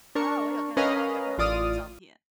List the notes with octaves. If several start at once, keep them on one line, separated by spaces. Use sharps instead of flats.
D4 A#4 C#6
C#4 A#4 B4 D#5 F5
A1 F4 D5 D#6 F6